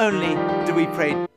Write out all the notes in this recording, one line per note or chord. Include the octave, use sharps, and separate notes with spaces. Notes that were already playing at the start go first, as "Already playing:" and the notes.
D#3 D#4
F3 F4
G3 G4
G3 G4
G3 G4
F3 F4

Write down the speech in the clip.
only do we pray